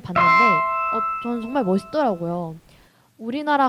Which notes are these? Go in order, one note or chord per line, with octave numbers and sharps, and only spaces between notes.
E5 C6